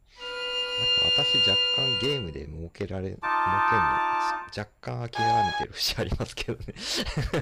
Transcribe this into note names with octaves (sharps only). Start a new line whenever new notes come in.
B4 F6
D#4 F4 A5 D6
G#5